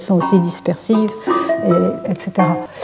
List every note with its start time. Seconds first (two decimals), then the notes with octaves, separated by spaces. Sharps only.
0.20 C#4 A#5 B5 C#6
0.93 A4 B5
1.27 C#4 E4 F4 C6 D6 D#6
1.49 E5
1.70 F4 E6
2.39 D#4 C5 F#5 A5 C#6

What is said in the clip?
sont aussi dispersives, etc.